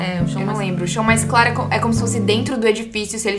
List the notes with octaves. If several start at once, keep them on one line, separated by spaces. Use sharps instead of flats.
D3 A3 C4
G2 D3 F3 A3
A2 G3 C4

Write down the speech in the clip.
É, o chão Eu não mais- lembro. O chão mais claro é co- é como se fosse dentro do edifício, se ele